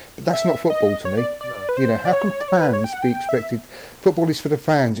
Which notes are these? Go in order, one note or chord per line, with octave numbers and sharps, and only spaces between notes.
E5
D#5
C#5
D5
D5
B4
C5
D5
C#5
D5
C#5
B4
C#5
G5
F#5
G5
E5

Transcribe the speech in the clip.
that's not football to me. No. You know, how can fans be expected? Football is for the fans.